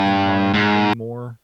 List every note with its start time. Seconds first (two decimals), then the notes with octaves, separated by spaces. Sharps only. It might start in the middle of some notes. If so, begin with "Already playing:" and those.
Already playing: G2
0.54 G#2